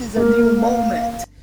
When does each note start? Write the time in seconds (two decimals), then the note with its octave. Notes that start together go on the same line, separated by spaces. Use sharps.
0.16 A#3 A#4
0.58 F5